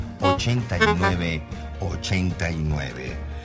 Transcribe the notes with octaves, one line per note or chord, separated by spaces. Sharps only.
C#4
A3
G#3
G3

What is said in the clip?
89 89.